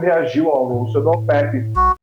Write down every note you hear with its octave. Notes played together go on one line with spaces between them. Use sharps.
A2
B1 F#4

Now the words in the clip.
reagiu ao anúncio da OPEP,